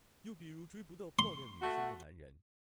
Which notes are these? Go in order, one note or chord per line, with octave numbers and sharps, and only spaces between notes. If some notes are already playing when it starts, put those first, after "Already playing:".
C6
A3 F#4